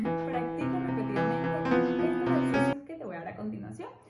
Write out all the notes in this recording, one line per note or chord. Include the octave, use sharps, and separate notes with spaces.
E3
E3
C3
C3
E3
E3
C4
F3 B3
F3
C3
C3 C#4